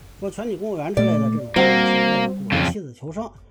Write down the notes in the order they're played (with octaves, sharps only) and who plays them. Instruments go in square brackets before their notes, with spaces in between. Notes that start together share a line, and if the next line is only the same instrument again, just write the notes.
[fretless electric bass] A#2 A3 [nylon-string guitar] D5
[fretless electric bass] G3 [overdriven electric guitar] A#3 [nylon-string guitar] C4 F#4 C5
[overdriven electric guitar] F2 C#3